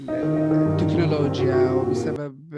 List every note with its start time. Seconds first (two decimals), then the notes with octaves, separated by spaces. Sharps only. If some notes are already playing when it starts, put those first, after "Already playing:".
0.08 D#4
0.23 D#3
0.36 D#4
0.51 D#3
0.66 G2
0.80 D3
0.95 D3
1.10 G2
1.24 C4
1.39 F#4
1.52 F#4
1.66 F#4
1.81 A#2
1.96 A#3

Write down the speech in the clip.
التكنولوجيا وبسبب